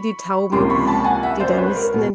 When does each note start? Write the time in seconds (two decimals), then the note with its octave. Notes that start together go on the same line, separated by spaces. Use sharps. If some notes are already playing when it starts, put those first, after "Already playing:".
Already playing: B5 C#6
0.52 C#2 C3 F3 A#3 C#4 C6 D6
0.70 B5 C#6
0.87 A5 B5
1.04 F#5 G#5
1.23 E5 F#5
1.40 C5 D5
1.57 B4 C#5
1.75 A#4
1.94 B2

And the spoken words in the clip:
die Tauben, die da nisten in